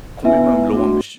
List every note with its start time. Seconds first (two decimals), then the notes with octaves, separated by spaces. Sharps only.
0.24 B3 E4 B4 E5 G#5
0.73 A3 D4 F#4